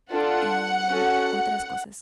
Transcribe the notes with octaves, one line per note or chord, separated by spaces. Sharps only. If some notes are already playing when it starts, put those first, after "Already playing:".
D4 F4 A4 F#5
C#4 F#4 A4